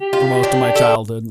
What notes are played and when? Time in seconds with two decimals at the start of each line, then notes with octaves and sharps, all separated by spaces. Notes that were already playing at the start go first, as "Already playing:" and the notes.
Already playing: G4
0.13 F4
0.43 D4
0.75 A4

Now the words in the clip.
for most of my childhood.